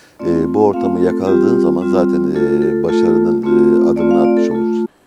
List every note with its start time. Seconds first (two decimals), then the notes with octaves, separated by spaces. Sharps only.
0.19 A3 C4 F4 D5
0.73 A3 C4 F4 F5
1.01 A4
1.27 G3 C4 F4 G4
1.81 G3 C4 F4
2.35 A3 F4 A4
2.62 A4
2.88 A3 F4 A4
3.43 A3 C4 F4
3.96 A3 C4 F4 D5
4.11 F5
4.24 D5
4.37 A4
4.51 A3 F4